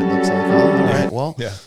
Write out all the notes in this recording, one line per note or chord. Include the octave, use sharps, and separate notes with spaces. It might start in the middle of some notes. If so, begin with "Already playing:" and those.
Already playing: F#3 G3 C#4 F#4 A4
G3